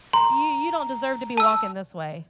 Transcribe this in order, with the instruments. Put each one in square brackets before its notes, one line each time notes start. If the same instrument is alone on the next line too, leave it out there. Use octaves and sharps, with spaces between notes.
[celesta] A#5 [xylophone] C6
[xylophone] A5 E6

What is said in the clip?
You, you don't deserve to be walking this way.